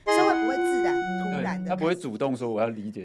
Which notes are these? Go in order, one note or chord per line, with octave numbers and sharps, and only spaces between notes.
E4 G#4 D#5 C6
F#5
F4
F#3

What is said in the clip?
社会不会自然突然的，他不会主动说我要理解。